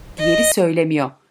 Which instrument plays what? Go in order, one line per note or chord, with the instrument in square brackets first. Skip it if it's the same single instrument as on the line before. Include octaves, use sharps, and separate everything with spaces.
[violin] D#5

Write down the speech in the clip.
diğeri söylemiyor.